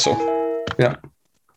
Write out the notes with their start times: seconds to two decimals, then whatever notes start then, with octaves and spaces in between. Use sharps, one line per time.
0.04 G#5
0.12 E4
0.20 A#4
0.28 E5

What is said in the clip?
så. Ja.